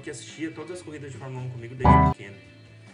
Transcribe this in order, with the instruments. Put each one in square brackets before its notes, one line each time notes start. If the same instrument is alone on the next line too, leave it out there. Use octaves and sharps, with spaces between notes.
[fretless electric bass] D#2 C3 G3 [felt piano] F#5 G#5 B5